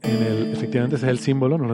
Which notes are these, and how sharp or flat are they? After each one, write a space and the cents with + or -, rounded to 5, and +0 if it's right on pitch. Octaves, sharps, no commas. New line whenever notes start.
D#3 +0 A3 +0 D5 +0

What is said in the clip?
en el, efectivamente ese es el símbolo, nos lo